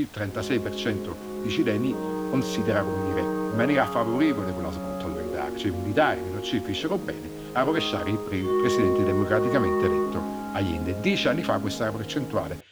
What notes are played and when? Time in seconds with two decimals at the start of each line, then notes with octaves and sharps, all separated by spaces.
0.24 G#2 G#3 C#4 F#4
1.06 G#2 G#3 C#4 F#4
1.88 D#3 F#3 D#4 G#4
2.70 D#3 F#3 D#4 G#4
3.50 C#3 F#3 C#4 G#4
4.32 C#3 F#3 C#4 G#4
5.14 A#2 A#3 C#4 F#4
5.96 A#2 A#3 C#4 F#4
6.77 G#2 D#3 G#3 D#4 G#4
7.59 G#2 D#3 G#3 D#4 G#4
8.41 D#3 G#3 F#4
9.22 D#3 G#3 F#4
10.03 G#2 G#3 C#4
10.85 G#2 G#3 C#4
11.67 G#2 D#3 A#3 C#4